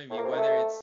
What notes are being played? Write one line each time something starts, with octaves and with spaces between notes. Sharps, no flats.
A2
A#3
C3
D#3
A3